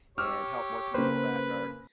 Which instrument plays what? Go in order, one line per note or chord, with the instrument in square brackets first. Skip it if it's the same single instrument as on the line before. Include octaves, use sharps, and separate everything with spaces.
[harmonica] G4 C#5 [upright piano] D6 E6 F6
[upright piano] C#3 A#3 [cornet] B4 [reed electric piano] C5